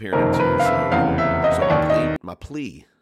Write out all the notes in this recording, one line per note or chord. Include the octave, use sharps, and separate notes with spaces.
F#1 F2 C3 D#3 A#4
A#4
B4
F5
E5
F1 E2 C#3 F5
E5
D#5
C#5
D#2 D#3 D5
D#5